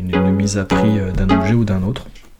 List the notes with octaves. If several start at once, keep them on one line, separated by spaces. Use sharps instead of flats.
F#3 C#4 G#4 B4
F#3 C#4 G#4 B4
A3 C#4 G#4